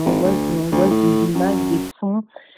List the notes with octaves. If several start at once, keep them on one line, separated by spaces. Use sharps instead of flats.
G#1
D2
D2
A2
F#2